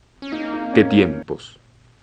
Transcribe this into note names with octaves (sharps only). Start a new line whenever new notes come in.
C#4
A#3 D#4
D#4
C#4